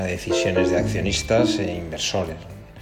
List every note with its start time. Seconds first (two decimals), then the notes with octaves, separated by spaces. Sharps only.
0.30 F4 A4 A#4 C5 E5
0.56 C#4 F4 F#4 A4 A#4 C#5
0.78 A1 G#2 A3
1.06 D2 D7
1.37 A3 D#4 E4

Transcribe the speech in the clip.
de decisiones de accionistas e inversores.